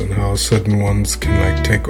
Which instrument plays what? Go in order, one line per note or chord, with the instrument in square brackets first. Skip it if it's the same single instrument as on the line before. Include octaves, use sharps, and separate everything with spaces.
[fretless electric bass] D2 [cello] E4